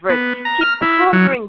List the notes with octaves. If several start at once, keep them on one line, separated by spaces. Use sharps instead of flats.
B3
A#5
F6
E4
F#3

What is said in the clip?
verse. Keep pondering